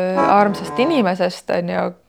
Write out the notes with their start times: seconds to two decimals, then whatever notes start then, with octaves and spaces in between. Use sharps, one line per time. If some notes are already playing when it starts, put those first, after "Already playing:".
0.16 E2 C#4 E4
0.32 E2
0.48 D3
0.63 D3
0.78 E2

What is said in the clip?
armsast inimesest on ju,